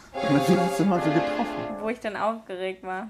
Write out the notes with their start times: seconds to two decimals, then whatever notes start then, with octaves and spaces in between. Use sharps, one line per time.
0.14 C3 C4 G#4 C#5 F5
0.54 C#3 C#4
0.94 D3 A3 C4 D4 F4 G#4